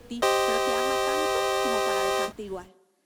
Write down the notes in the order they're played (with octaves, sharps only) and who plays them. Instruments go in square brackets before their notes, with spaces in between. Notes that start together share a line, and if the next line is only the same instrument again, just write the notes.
[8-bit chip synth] G4 C5 D#5